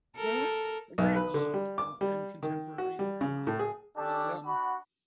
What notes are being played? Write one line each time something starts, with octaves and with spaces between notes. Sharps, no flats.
A4 A#4
B1
B4
D3
G3
D6
G3
D#3
F#4
G3
C#3
A2
G#4
C#4 D4 G4 A4
D4 F#4 F#5 B5